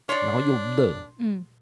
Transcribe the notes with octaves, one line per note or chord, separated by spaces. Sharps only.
D4 C#5 D5 C6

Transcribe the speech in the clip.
然后又热，嗯，